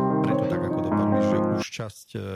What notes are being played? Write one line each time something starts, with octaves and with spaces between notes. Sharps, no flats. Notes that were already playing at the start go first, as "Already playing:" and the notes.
Already playing: C3 D#3 G3 C4 C6
D#3
C4 C#5
F3
D#4
G#2
C4
F3